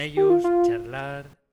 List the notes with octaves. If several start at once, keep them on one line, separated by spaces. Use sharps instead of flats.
G4
F4
F4